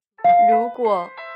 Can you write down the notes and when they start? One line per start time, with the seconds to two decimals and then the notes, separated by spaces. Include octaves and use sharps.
0.24 F5